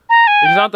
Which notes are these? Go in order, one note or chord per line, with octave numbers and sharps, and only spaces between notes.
A#5
G#5
G5